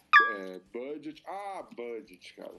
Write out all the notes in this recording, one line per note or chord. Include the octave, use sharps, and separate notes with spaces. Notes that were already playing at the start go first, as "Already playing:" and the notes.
D6 G#6